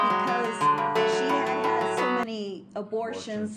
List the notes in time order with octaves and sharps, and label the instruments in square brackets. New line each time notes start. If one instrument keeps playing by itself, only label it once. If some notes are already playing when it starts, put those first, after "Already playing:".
Already playing: [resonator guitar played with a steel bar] G2 G#3
F#3
F#3
F#3
D3
G2
F#3 A3
F#3
A2
F#3
A2
F#3
F#3 B3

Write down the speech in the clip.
because she had had so many abortions, Abortions.